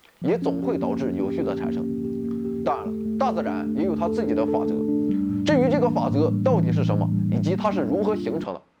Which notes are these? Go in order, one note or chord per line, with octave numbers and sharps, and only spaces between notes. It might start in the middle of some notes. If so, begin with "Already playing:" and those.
F3
C#4
G4
A#3
C#4
G4
G4
A#3
C#4
G4
A#3
G4
A4
A3
A3
A4
D4
A3
A3
A4
D4
A4
A3
D4
G3
A2
E3
A#3
A#3
A2
G3
E3
A2
A2
G3
G3
A#3
D4
D4
F4